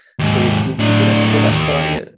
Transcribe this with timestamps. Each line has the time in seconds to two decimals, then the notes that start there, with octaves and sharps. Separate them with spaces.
0.19 D#2 G#2
0.79 A2 D4
1.48 D#2